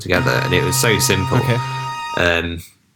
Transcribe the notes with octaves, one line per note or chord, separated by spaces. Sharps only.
C3 B3 A#5 D#6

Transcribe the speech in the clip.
together, and it was so simple. Okay. Um,